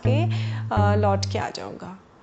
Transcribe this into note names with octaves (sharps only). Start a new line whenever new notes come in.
A2
G2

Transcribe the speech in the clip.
के लौट के आ जाऊँगा।